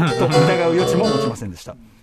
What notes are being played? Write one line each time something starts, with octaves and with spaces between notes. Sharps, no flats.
G4 A#4
B3 F#4 B4 D5 F5
C#2 B2 E3
C#3 A3 D4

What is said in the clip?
と疑う余地も持ちませんでした。